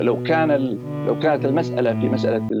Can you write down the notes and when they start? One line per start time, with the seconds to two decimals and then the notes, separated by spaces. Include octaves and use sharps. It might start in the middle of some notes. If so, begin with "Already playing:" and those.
Already playing: B2
0.84 D3
1.37 B2
1.89 A2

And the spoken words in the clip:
لو كان لو كانت المسألة في مسألة